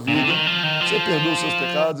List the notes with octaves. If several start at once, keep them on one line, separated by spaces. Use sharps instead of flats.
A#2
C3
D3
D#3
F3
D#3
F3